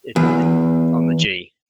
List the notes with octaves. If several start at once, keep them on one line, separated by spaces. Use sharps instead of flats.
E2